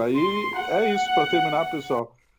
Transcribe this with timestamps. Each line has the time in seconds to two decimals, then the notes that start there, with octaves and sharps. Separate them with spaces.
0.16 C6
0.58 F#5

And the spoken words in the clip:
Aí é isso. Pra terminar, pessoal.